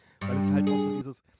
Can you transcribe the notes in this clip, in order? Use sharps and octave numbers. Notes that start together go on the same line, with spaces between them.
G2
G#4